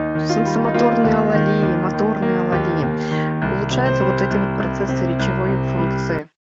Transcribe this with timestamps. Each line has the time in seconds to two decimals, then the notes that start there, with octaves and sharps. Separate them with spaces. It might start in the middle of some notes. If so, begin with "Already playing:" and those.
Already playing: D#2 D#4
0.15 D#3
0.29 F4
0.45 G3
0.66 D#4
0.74 A#3 F4
1.04 D#2
1.34 D#3
1.63 D#2
1.93 D#3
2.22 A#3
2.52 D#2 G4
2.82 D#2
3.11 D#3
3.42 C2
3.71 C3
3.86 C5
4.01 G3
4.30 C2
4.60 C2
4.89 C3
5.19 C2
5.48 C3
5.77 G3